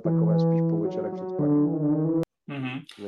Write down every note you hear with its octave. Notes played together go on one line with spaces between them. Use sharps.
E3
F#3
F#3
D3
E3
D#3
D3
D#3
E3